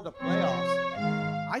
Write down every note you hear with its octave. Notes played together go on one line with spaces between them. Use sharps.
C3 F3 C4 C#5
G#2 D#3 G#3 F5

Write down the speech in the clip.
the playoffs. I